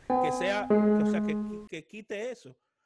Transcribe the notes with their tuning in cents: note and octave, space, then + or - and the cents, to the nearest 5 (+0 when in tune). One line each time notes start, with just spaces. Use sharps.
B3 +40 G#5 -30
G#3 +25 G#4 +5